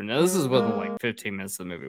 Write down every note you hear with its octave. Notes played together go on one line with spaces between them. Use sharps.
F#3
G#3 A#3